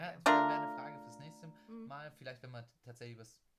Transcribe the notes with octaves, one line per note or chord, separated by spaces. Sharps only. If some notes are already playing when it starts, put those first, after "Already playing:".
A3 D4 F4 A#4